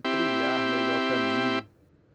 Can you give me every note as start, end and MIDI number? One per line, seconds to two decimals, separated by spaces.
0.05 1.59 60
0.05 1.59 64
0.05 1.59 67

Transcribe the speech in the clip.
trilhar melhor caminho.